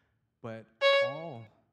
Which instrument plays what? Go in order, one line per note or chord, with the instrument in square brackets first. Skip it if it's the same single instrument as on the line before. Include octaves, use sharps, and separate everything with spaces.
[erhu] C#5